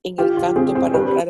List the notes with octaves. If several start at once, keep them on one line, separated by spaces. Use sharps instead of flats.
F4 G4
F4
C4 G#4
C4
G2 B4